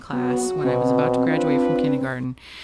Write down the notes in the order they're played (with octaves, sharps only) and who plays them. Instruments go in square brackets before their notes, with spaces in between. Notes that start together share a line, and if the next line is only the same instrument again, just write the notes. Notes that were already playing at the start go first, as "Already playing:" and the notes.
[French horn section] C#3 F#3 F#4 [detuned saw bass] B3
[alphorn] B2 [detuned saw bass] C4
[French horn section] D4 B4 [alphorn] F4